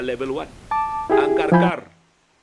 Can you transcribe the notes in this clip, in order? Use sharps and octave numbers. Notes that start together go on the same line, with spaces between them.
A5 D6
E4 G4 G#4
F3 E4 C5 G#5 B5 G6